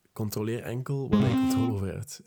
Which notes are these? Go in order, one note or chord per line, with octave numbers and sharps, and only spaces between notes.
G#3
C3
A#2
C4